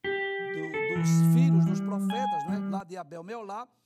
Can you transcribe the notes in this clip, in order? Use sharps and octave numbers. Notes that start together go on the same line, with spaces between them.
G4
A4
E3
G3
G#5
G3